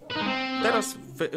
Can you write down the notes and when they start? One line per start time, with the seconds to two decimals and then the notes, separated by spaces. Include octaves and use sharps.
0.10 B4
0.15 D#4
0.21 G#3
0.26 C4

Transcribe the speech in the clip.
Teraz wy,